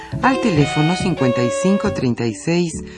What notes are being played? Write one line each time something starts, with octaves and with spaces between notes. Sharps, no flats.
C5
D#5 F#5
C#5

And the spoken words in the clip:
al teléfono 5536